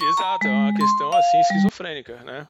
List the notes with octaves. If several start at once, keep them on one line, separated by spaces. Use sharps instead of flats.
C#6
A#5
G#3
C6
F5
G3